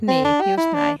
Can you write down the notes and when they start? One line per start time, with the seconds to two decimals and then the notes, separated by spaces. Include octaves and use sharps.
0.08 C4
0.25 D4
0.41 G4
0.57 E4
0.74 D4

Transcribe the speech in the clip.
Niin, just näin.